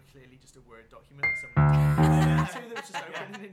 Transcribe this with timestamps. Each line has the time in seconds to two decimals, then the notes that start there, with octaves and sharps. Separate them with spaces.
1.23 C7
1.57 D2
1.98 D#2